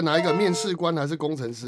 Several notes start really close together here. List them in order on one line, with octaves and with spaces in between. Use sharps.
E5 A#5 F5 A4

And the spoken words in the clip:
哪一个？面试官还是工程师？